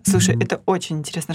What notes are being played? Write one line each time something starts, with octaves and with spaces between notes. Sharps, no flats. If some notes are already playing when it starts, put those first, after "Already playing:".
G3
A2
F#3
A#2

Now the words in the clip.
Слушай, это очень интересно.